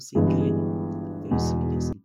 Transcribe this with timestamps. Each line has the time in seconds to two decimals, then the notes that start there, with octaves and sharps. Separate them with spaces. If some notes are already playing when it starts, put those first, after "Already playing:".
0.15 G1 G2 E3 G#3 B3 G#4
0.28 G4
0.40 G#4
1.30 E1 E2 B2